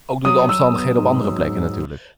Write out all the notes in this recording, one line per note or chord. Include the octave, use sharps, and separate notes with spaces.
F#3 D#6
F#3 E6
B3
G#2
F#3
G#2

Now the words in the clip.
Ook door de omstandigheden op andere plekken natuurlijk.